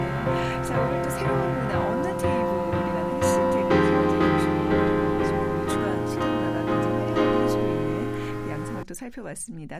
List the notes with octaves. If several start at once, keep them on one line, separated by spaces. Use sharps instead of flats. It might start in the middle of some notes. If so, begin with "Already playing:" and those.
Already playing: C#2 C3 F3 C4
C#2 C3 F3 C4
C#2 C3 F3 C4
C#2 C3 F3 C4
G2 F3 C4
G2 F3 C4
G2 F3 C4
G2 F3 C4
F2 D#3 G#3 C4 G4
F2 D#3 G#3 C4 G4
F2 D#3 G#3 C4 G4
F2 D#3 G#3 C4 G4
A#2 G#3 C4 D#4
A#2 G#3 C4 D#4
A#2 G#3 C4 D#4
A#2 G#3 C4 D#4